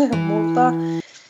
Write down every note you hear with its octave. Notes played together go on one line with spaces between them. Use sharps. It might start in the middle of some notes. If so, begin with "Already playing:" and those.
E3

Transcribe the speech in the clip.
multaa.